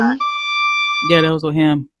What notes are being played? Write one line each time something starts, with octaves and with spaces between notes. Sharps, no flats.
D6